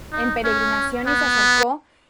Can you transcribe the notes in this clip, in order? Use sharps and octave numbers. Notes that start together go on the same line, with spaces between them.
D#4
C#4
B3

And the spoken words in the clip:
en peregrinación y se acercó.